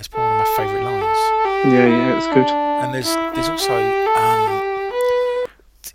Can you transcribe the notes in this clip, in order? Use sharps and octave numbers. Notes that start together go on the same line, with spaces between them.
A4
G4
A4
G4
E4
D4
E4
E4
G4
A4
G4
B4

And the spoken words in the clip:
It's probably one of my favourite lines. Yeah, yeah, it's good. And there's there's also um,